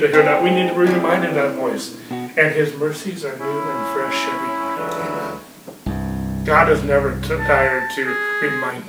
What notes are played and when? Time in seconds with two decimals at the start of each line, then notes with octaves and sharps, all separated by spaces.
0.13 C4 D#4 G#4 A4 C5
0.87 C4 E4 G4 G#4 D5
2.11 B2 F#4
3.41 C#4 E4
4.77 C#2 D3 E3 F#3 A4 B4
5.86 C2 G2
7.40 A5
8.06 G#4